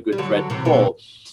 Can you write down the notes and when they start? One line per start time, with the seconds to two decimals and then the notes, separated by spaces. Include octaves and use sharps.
0.12 G3
0.18 D3 F#3
0.50 C3 E3
0.65 B2 D3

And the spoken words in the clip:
good thread to pull.